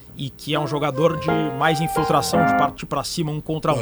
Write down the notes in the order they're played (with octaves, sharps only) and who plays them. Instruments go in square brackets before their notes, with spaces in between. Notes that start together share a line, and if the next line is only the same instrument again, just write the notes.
[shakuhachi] E4
C5
[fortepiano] G#4 A#4 F5
[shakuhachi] G5
[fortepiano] A#4 G#5 C6
[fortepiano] F2 G#2 [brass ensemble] C4 D5 F5